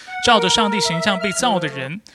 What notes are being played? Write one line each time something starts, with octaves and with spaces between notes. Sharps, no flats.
F#5
A#4
E5
F6
F3
A3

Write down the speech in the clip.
照着上帝形象被造的人。